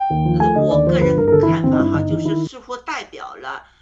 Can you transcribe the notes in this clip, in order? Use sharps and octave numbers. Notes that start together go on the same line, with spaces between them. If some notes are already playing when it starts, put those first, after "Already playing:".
Already playing: G5
D#2
F3
A3 G#5
D3 D#5
D#2 D5
F3 C5
G1 B4
G2 A#4
A#4
G1 A4
E4
E3
G1 C4
D#4
G2 E4
G1 D#4
E3
D#3 E4